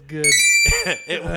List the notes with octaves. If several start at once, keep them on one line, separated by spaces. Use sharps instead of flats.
C#7
B6
D7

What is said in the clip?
good. It was